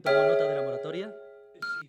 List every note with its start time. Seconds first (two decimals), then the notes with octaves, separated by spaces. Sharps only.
0.06 G#4 C#5 E5 G5 F6
1.62 F6